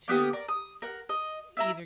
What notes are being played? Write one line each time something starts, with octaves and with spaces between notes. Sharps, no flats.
A#3 B3 G4 D#6
A#4 D5
D#6
A#4 F#5
D#5
E4 E5 A#5